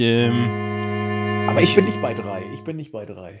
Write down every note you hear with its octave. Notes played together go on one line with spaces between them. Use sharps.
G#2 F4